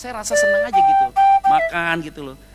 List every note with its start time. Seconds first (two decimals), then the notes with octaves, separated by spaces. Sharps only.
0.31 D5
0.73 G5
1.16 G5
1.44 G5
1.58 E5